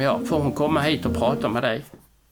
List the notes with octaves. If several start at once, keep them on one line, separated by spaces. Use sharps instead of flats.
A#3
C4
F1 D3 D4
F2
F1 A#3
A#3